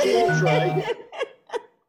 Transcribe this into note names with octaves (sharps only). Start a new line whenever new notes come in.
F#4 F5
D#3 F#6
D#3 F#5 D7